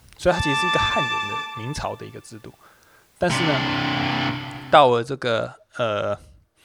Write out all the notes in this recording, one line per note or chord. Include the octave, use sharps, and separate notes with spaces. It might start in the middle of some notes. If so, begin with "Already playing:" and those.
A5 D6
C3 D4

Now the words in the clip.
所以它其实是一个汉人的明朝的一个制度，但是呢，到了这个呃